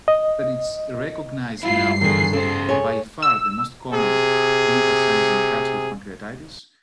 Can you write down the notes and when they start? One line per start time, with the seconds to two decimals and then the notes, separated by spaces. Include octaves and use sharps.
0.08 D#5
1.63 G2 E4 F4 C7
2.01 E2 D3 D#3 G#4
2.33 C#3 A4 C5
2.69 G#4 A4 C#5
3.22 E6
3.92 C3 G#4